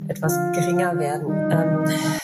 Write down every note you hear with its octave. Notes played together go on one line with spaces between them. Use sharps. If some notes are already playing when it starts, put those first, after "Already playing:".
Already playing: D#3 G3
D3 F3 F4
D#3 G3 D#4
D3 F3
C3 D#3
C3 D#3